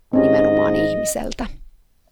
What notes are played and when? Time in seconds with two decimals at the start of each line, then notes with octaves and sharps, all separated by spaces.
0.13 G#2 C4 C#4 G4 D#5